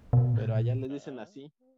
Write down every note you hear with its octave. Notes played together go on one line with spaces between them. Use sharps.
B2
A2
A#2